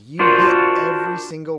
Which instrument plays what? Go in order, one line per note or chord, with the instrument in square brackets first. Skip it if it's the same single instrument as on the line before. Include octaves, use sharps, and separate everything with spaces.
[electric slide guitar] D4 F4 F#4 A#4 C5